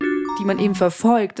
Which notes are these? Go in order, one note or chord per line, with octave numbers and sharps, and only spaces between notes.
D4 F4 F#4 A6
A#5 D6
F#3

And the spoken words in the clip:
die man eben verfolgt.